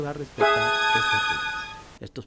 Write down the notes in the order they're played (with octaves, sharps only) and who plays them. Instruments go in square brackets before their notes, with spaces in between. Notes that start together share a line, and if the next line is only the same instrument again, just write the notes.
[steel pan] G#4 E5 [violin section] A5 D#6 G#6 [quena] F#6